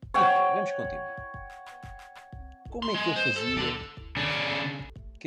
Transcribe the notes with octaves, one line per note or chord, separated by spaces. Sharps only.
C#5 F#5 G5
C6
G#3
C5
A4
D4 A4
C#3 D4